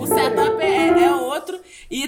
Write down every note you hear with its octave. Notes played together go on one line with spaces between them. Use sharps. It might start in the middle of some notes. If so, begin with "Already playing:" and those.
Already playing: A2 F3 A#3 D4
A4
A4
G4
E4
F4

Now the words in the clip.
O setup é, é outro. E